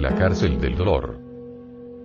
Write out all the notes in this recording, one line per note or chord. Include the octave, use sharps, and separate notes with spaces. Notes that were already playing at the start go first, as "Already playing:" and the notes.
F3 F#3 G#3 A3 F#4